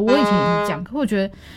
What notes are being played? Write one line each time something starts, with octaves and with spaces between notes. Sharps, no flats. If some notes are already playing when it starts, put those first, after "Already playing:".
G#3